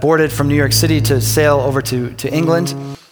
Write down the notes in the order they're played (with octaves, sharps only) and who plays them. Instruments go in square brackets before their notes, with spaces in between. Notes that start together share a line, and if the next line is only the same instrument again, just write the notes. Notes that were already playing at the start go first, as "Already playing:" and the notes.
[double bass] A1
C#3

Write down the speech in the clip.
boarded from New York City to sail over to, to England.